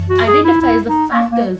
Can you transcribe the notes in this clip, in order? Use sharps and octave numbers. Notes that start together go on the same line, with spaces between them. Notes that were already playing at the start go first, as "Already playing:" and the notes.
Already playing: F#2 E3
F#4
G#4
E4
E4
D#4
A#3
A#3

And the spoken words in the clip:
identifies the factors